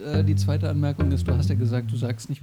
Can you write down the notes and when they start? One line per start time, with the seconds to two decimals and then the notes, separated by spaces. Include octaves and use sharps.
0.14 G2
1.00 F2
1.28 F2
1.43 G2
1.58 A2
1.72 A#2
1.85 A2
1.92 A#2
2.00 A2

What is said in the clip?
äh, die zweite Anmerkung ist, du hast ja gesagt, du sagst nicht